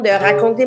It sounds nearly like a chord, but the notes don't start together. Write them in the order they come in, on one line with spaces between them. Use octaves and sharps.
E3 G3 C#3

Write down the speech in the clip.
de raconter